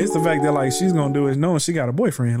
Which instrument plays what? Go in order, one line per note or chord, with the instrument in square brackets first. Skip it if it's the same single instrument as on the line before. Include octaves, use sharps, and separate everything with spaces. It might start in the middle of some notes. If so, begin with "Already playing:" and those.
Already playing: [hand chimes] D4 F#4 A4
G#5
F#5